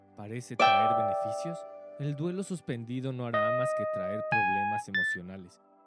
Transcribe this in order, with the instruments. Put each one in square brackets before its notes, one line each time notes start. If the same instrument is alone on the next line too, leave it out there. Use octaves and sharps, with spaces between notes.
[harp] D5 E5 G5
[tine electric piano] D#5
G#5
A6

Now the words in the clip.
parece traer beneficios, el duelo suspendido no hará más que traer problemas emocionales,